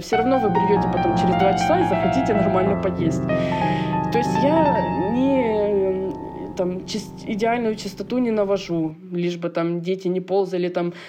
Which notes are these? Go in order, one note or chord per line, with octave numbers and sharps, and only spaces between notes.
B1 F#5
F#5
G5
A2 F3
A#5
B1 G#5
G5
A2 F3
G5
F5
B1 F#5
G5
A2 F3
G#5
E5
B1 F5
A2 F3 E5
F2
C3 D#3 F#3
F2 D#5
A5
C3 D#3 F#3 G#5
F2 A5
G#5
C3 D#3 F#3
A5
F2 A#5
A5
A#5